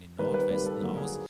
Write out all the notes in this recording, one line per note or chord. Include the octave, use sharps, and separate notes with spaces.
D#3 G3 A#3 B4
B4
D#3 G3 A#3
A4
D3 F#3 A#3
G#4